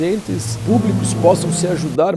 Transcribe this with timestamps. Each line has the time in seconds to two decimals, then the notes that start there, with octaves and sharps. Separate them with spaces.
0.24 A1 G2 A#2
0.63 A2 F#3 G3 A3 B3
1.06 C#3 E3 F3 G3 A3